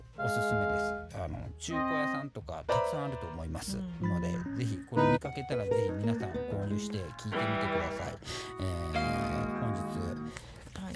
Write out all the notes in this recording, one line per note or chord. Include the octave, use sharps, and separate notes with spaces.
G#3 F5
C4 D#5
B4 C5 D5 E5 A#5 B5
F3 B5 A6
C#4
D3 B3 D#4 E4 B4
F#5
B4
A#4
D#4
A#3
F#4
B3
E2
G#3
E3 G3
E4 F#4 D#6
D#2 G#3 A#3 D#5 F5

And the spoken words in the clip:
おすすめです。あの中古屋さんとかたくさんあると思います。うん。ので、ぜひこれ見かけたらぜひ皆さん購入して聞いてみてください、えー本日はい。